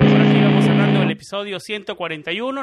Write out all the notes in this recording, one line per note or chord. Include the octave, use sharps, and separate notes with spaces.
D3 G#3 C4